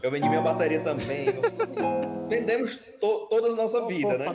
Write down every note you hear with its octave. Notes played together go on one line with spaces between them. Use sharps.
A#2 F#3 D#4 G5
E2 G#2 C5 G#5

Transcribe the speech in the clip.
Eu vendi minha bateria também. Vendemos to toda a nossa vida, né?